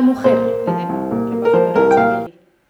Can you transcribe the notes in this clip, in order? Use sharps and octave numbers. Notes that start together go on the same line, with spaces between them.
A#2 C5
A#3
F3
C2
A#2
A#3
A#4
F3 C5
C2 A#4
G5
A#2 F5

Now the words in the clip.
mujer. La embajadora del Saqueli.